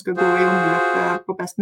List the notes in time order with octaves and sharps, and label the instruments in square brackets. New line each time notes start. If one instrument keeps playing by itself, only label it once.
[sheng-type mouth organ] F4 F#4 G#4 C5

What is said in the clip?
skal gå i omløp eh, på best